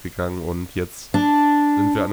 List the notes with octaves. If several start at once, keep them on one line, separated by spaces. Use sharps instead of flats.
D4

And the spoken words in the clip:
gegangen und jetzt sind wir an